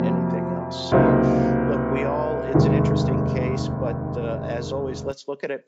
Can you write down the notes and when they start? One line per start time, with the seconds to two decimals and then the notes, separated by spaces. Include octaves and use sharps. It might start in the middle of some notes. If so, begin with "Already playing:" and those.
Already playing: F2 C3 F#3 A#3
0.92 C#2 C3 F#3 A#3 D#4
2.54 F1 D#2 D#3 G#3